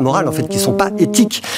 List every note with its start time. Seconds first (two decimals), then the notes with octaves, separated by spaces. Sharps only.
0.09 D#3
0.49 G3
0.90 G#3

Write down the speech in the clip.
morales en fait, qui sont pas éthiques.